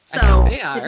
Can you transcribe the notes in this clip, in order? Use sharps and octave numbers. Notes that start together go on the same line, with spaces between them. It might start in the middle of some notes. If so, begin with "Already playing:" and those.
B1